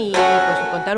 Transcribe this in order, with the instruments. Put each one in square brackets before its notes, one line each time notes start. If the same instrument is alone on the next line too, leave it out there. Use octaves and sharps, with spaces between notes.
[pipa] F#3 A3 C#4 F#4